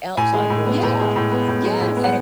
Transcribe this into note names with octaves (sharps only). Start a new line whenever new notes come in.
A2 G#5
G#3
A2
B3
A2
G#3
A2
B3
A2
G#3
A2
B3
F#5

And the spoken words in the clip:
outside world Yeah. did. Yes. and, and